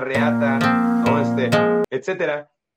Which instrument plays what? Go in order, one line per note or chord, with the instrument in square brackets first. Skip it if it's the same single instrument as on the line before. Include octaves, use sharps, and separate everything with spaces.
[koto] A#2 [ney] A#3
[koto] F3 C4
A#2
F3 G#3